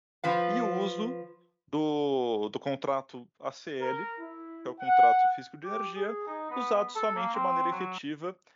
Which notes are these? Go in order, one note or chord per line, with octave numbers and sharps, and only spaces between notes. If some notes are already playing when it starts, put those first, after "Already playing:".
F3 B4 F5
A#4
E4
F#5
G4
G#4
D#4
B3
A4
A#3
C4
F#3